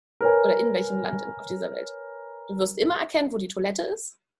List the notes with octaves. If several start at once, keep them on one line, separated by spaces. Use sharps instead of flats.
A#4 B4 C#5 G#5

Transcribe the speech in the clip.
oder in welchem Land auf dieser Welt. Du wirst immer erkennen, wo die Toilette ist,